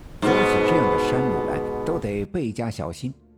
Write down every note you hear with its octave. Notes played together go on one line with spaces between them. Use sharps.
G#2 B2 B3